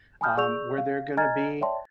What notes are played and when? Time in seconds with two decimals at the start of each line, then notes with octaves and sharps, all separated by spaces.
0.21 G#5 A5 B5 D#6 F6 G6
0.37 G#4 D5 C#6 E6 G6 F7
0.78 F5
1.17 D#5 G#5 A#5 F6 G#6 A6
1.61 C#5 D5 E5 G5 A5 C6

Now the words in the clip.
um, where they're going to be.